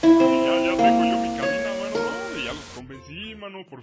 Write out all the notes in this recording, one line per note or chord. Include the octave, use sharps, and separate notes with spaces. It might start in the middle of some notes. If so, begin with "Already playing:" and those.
E4
C4
A#3
C#5
A#4